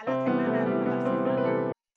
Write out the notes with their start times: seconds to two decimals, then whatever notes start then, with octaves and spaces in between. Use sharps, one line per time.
0.07 C3 C4
0.27 E3 G3 B3
0.46 C3 A3
0.66 E3 G3
0.86 C3 B3
1.05 E3 G3 C4
1.25 C3 C4
1.37 B4
1.45 E3 G3 A4